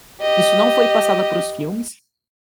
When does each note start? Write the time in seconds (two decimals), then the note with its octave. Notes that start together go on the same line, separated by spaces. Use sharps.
0.21 G4 D#5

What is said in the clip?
Isso não foi passado para os filmes,